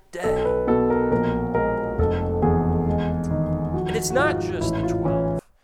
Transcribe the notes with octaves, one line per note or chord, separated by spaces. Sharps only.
B1 A4
B4
B2 A4
A#4
A#1 A#4
G#3 A#4
F1 A4
E2 G#4
G#3
D#3
F3 F#4
F#4
G#2 F4
A1 E4
F4
E3 C#4